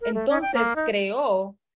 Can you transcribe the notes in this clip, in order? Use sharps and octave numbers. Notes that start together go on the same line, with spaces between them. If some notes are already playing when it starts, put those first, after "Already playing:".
A#4
A3
C#4
G5
A#3
D#4